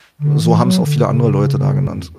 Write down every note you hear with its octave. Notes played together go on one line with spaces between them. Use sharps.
D3
E3
F#3
D3
C#3